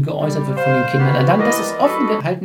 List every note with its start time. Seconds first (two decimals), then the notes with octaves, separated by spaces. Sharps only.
0.19 G3
0.57 C5 F5
0.99 B3 F#4 G4 B4
1.39 E3 A#4 D5 D#5
1.83 G2 F#4 A4 D#5 B5